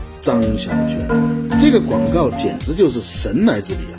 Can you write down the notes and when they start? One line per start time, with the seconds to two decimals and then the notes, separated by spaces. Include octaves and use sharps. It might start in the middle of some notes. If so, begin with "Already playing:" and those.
0.29 F#3 A#3 C#4 C#5
0.69 D#3 A#3 C#4 D#5
1.09 D#3 A#3 C#4 A#4
1.50 D#3 A#3 C#4
1.91 D#3 A#3 C#4 C#5
2.31 F#3 C#4 F5